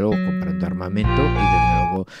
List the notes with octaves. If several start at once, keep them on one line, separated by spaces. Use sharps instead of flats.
F#3
A#1 F4 G4
G#5 D6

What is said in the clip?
luego comprando armamento y desde luego